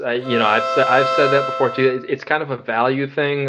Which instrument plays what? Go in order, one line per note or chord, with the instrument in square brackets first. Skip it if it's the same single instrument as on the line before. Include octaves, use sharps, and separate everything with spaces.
[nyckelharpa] C5 E5